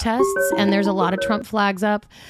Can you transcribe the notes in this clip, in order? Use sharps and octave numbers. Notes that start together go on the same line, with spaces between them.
G4
C#5
E4
E4
E4
A#4
C#5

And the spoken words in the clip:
protests and there's a lot of Trump flags up.